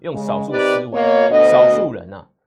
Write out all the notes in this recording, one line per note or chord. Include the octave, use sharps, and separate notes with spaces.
C#3 G#3
C3 D#4 G4 B4 D5
B2 A#3 C#5
D2 B2 D#5